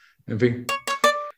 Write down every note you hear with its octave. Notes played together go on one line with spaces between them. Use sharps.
C#5
C#5
D5